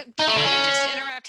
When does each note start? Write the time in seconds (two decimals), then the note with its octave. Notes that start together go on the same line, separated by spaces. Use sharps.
0.19 D#4
0.28 A3
0.36 D3
0.45 C#4